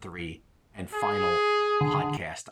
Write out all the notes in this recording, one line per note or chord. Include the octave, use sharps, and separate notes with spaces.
G#4
D3